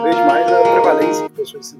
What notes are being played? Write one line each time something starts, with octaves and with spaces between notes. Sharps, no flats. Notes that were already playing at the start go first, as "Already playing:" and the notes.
Already playing: A#3
F4
A#3
A#4
G#3
D#4
G#3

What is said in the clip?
vez mais a prevalência de pessoas.